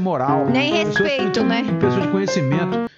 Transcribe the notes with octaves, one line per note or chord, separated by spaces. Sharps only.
C#3
C3
G#3
G#6
F#4
C4
E3
B2
D4
C5
F#3
A#3